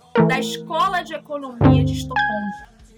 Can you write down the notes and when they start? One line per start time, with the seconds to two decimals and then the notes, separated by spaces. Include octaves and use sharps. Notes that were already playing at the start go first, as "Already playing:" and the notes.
0.15 E3 A3 A#4
1.61 D2 G2 D3 C4
2.16 G#5 G6 G#6